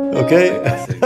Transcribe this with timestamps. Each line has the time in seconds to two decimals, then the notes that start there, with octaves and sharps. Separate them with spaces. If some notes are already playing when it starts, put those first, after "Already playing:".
Already playing: C#4
0.15 D#4
0.30 E4
0.39 D#4
0.63 F4